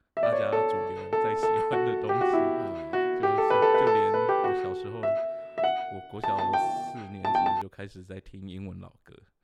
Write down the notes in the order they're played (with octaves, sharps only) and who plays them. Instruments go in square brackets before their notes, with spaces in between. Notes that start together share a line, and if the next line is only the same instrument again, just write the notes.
[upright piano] E5
D5
C#5
A4
A4
A4
F#4
G4
F#4
E4
F#4
G4
A4
B4
A4
B4
A4
B4
G4
F#4
E5
E5
F#5
A5
A5
G5
A5
G5
A5